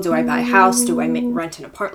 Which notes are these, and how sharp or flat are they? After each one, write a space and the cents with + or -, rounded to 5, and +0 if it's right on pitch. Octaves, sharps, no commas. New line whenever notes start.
B3 -30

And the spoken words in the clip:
Do I buy a house? Do I make, rent an apartment?